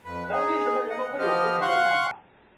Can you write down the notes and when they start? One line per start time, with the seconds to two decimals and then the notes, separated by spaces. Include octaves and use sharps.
0.05 F2 B4
0.32 D#4 G#4
0.89 D#5 F#5
1.19 F3 B3 G4 C5 D#5 F6
1.61 F5 F#5 C6 C#6 F#6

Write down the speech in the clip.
那为什么人们会有不同的看法？